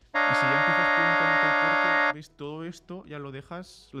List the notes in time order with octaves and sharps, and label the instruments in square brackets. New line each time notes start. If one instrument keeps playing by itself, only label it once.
[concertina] D4 C#5 D#5 F5 A#5